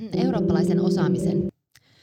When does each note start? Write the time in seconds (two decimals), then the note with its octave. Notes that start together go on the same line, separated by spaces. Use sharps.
0.14 E3 F#3
0.35 F3 G3
0.67 F3 G3
0.99 E3 F#3
1.21 F3 G3